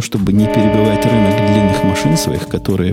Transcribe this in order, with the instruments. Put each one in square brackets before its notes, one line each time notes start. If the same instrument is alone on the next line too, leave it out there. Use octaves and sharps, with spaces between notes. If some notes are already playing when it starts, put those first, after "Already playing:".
[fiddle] G#3 D4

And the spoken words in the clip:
чтобы не перебивать рынок длинных машин своих, которые